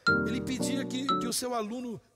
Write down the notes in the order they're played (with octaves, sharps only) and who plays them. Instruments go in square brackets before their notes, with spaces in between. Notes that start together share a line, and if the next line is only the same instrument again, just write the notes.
[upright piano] F2 C3 D#3 G3 A#3 [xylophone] F6
[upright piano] B2 F#3 A#3 D4
[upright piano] D3 F#3 [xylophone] E6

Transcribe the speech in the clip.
ele pedia que, que o seu aluno